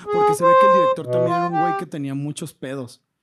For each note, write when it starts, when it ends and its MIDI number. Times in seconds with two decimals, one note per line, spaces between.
0.06 0.33 68
0.42 0.92 72
1.02 1.26 47
1.27 1.47 65
1.50 1.79 67